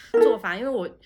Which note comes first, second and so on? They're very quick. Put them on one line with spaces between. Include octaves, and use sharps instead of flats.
A#4 E4 A4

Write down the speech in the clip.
做法。因为我